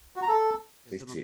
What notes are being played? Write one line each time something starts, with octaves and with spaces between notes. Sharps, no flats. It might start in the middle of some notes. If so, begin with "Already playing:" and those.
F#4
A#5
A4